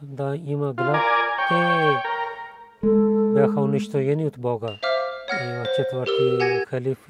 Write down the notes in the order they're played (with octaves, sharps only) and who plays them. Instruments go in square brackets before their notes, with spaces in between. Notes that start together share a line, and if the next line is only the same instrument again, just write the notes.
[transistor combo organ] F4
A#4 D5 G#5
C#5 G5
A#4
[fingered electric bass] G#3 [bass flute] A4
[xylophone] F7
C5 E5 F5 D6 F6
C#5 F#5 F6 A#6
C5
G4 A#4 E6
G4 F#5 G#5 G#6 A#6